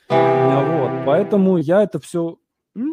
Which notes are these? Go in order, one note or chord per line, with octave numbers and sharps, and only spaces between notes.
C3 E3 B3 G4